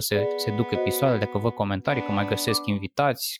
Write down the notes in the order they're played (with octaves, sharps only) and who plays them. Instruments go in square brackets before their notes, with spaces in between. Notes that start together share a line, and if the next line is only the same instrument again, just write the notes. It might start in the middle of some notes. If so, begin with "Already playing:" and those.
[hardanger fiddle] B3 [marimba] G#4 D5
[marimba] F#4 C5 D#5
[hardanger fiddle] B3 D4
[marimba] D6